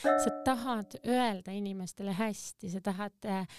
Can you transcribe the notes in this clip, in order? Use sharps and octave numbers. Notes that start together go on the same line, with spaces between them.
D4 C#5 D#5 E5 F#5 E6